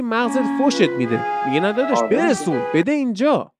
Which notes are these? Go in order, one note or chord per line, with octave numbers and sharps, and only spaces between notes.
A#3 C#4
F4 B4
G#4 F5
E5
G4
G#4 B4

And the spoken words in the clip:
مغزت فوشت میده. میگه ندادش آره برسون. بده اینجا.